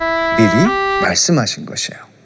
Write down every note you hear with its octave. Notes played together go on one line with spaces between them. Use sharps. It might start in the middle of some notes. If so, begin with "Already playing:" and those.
Already playing: E4
G4